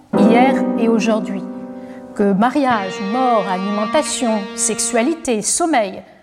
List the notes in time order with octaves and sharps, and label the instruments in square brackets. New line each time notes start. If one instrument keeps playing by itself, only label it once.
[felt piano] F#3 G3 B3 C4 D#4
[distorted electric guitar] A#3 A#4